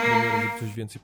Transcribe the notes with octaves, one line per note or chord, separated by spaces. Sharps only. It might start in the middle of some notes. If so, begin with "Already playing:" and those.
Already playing: A#3